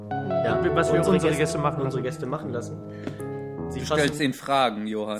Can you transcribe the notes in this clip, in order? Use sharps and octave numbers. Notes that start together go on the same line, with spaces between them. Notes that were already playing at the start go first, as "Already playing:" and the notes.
Already playing: G#2
C#3 F#5
E5
E2 F#4
A4
E2 A4
E3
D#3
D#3
G#2
G#2
C#3 G#4
E2